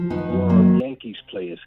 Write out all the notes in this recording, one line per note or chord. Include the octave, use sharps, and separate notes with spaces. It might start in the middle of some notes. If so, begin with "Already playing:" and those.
Already playing: F3
D#3 B3 D#4
F#2
D#3 F#3 A#3